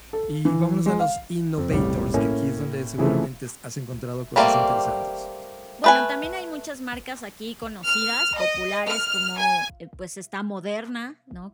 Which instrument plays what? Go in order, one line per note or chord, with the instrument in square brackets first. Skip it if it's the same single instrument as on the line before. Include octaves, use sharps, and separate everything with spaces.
[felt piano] A4
E3
G#3
F5
[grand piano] F2
E1 A1 C3 G3
A2 A#3 C#4
C#3 E3 F3 A3 C4
[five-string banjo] G3 A3 A#3 C4 D5
A3 B4 G#5
[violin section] F6
D#5
F6
G#5